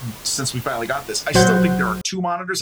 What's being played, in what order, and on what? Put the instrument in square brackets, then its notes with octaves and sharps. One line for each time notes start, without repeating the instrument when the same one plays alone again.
[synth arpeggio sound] A#1 F#3 C5 F#5 G6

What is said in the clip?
since we finally got this, I still think there are two monitors.